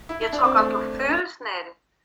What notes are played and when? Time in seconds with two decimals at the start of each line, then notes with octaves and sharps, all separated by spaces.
0.09 E4
0.21 E4
0.33 D4
0.44 C4
0.56 A3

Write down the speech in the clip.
Jeg tror godt på følelsen af det.